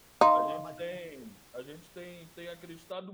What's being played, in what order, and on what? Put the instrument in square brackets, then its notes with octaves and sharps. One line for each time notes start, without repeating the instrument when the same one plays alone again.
[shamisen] D#4 [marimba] F5 C6